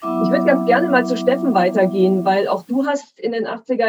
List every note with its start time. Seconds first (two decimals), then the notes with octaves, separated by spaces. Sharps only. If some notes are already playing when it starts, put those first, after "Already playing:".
0.02 F#3 B3 E4 E5 D6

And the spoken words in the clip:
Ich würde ganz gerne mal zu Steffen weitergehen, weil auch du hast in den 80er